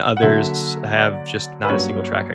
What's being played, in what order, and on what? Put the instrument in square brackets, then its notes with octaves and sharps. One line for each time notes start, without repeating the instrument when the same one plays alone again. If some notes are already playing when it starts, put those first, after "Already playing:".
[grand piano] F#5
D3 F#3 A#3 E5
D5
B4
G2 F#3 A#3 C#4 C#5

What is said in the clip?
others have just not a single track i